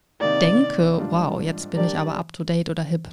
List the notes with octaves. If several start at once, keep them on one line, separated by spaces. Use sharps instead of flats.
C3 D#3 A#3 D#4 D5
G#2 G3 D4 F4
G3 D4 G4 A#4 D5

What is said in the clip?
denke, wow, jetzt bin ich aber up to date oder hip.